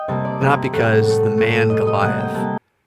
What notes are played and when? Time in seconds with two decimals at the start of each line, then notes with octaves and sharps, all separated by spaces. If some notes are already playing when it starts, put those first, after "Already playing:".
Already playing: D#5 G5
0.08 C3 G3 A#3 A5
0.25 D5
0.41 C3 G3 A#3
0.73 A2 A3 F#5
1.06 A2 A3
1.38 A2 A3
1.70 A2 A3 D#5
1.87 D#5
2.02 C3 G3 A#3 F#5
2.19 G5
2.34 C3 G3 A#3 A5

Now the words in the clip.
Not because the man Goliath